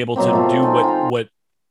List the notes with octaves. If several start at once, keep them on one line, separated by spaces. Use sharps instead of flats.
B2 F#3 A#3 C4
F3 A3 F4
D#4 G5 G#5
F4 G5 A#5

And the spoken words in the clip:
able to do what what